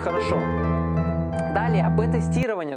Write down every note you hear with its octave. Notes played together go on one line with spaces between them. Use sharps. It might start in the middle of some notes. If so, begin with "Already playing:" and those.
Already playing: E2
C5
A4
E2
C5
D5
E3 E5
E3 E5
E2 G5
E2
E3